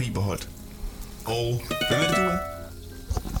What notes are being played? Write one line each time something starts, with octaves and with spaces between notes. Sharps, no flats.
D#5
F#5
D5
F#5
E5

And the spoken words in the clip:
Riberholdt. Og hvem er det, du er?